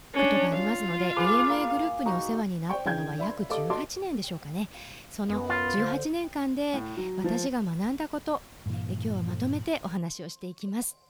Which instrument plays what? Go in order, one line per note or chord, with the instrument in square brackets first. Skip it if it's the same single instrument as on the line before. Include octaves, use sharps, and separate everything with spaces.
[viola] C#4 D4
F4 F5
[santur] G#4 B4 D6
A#3
D#4 F#4 A#5
[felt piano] C5 D5 G5 C#6
C#3 E3 D4 G5 G6 G#6
D5 E5 B5 C6
G4 A4 D#5 F5 D6
F#4 D#5 A5 C6 D6
[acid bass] F#2 [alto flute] B3
[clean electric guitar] F4
[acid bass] D3 [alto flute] C5
[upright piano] A2
F#3
F3
[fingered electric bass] G2 A#2 E3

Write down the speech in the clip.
ことがありますので ANA グループにお世話になったのは約18年でしょうかね。その18年間で 私が学んだこと今日はまとめてお話をしていきます。